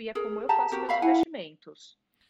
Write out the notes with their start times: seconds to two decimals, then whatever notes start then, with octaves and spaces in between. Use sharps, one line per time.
0.15 G#4 A#4
0.49 G4 A5 A#5
0.72 F#4 G4 A#4
0.89 E5 F5 B5
1.02 E4 F#5 G#5